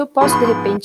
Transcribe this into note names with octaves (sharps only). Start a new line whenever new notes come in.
G#2 F3 G#3 B3 C6
C6
C6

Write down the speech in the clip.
eu posso de repente